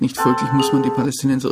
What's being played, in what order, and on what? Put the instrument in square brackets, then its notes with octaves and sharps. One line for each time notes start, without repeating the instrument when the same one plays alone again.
[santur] C4 A4 F#5
[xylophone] G#4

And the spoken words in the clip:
nicht. Folglich muss man die Palästinenser